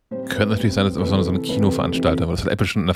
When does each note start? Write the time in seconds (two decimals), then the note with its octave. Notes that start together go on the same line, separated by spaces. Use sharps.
0.11 A2 G3 C4 C5
0.35 B4
0.57 A2 G3 C4
0.98 A4
1.02 C3 E3 A3 B4
1.26 A4
1.49 C3 E3 A3 B4
1.61 G4
1.71 A4
1.94 F2 C3 E3 A3 A4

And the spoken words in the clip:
könnte natürlich sein, dass es so eine Kinoveranstalter, aber das hat Apple schon in der